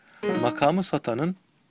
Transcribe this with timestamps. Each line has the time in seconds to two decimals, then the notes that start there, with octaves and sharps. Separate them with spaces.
0.23 G#3
0.29 F#3
0.34 D#4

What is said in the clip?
Makamı satanın,